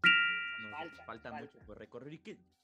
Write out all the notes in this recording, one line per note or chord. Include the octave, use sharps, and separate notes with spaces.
F6 A#6 B6 D7 E7 F7